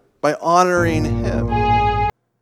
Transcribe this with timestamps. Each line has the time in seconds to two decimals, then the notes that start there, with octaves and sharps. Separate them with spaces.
0.77 A1 G2 A#2
1.50 G#4